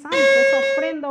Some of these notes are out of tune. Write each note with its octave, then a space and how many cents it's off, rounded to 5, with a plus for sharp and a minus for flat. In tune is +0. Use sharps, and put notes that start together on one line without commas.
C#5 -30